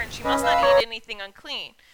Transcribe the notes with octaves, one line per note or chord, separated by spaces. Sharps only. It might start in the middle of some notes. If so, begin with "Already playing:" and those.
C#4 B4 D#5
B4 F5 E6
C#5 A#5